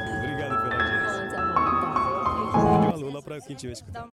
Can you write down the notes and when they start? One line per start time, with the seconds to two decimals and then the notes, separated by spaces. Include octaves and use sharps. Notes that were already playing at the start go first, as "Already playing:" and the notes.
Already playing: A2 G#6
0.50 E6
0.71 A6
0.80 G#6
1.38 E6
1.56 C#6
1.67 D#6
1.96 C#6
2.26 C6
2.54 A2 E3 G#3 G#5
2.66 F#5